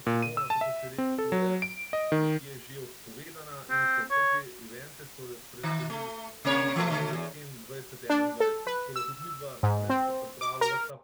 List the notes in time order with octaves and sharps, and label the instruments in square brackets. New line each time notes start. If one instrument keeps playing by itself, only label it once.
[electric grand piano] A#2
D#7
E6
A5
E5
C4
A4
F#3
D7
D#5
D#3
[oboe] C4
C#5
[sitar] D#3
A3
C3 A#3 C#5
E3 A3
D3 A3
E2
[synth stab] D4
A4
B4
E6
G#2
C4
D6
A#4